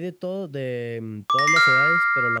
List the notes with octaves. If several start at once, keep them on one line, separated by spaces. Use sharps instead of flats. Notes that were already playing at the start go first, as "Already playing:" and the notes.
D6
A#6
C7
F6